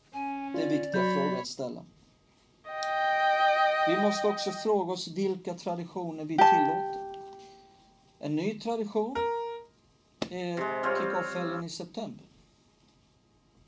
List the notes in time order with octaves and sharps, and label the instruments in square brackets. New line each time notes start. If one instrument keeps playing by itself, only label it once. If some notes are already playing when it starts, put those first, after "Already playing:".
[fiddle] C#4 [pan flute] G#5
[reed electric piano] F4 [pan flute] D5
[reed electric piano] F#3 [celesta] F#4 G6 [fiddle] C#5 B5
[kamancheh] D#5 G5
[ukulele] G4 A5
[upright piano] A#4
[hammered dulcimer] C3 G#3
G3 C4 F4 C#5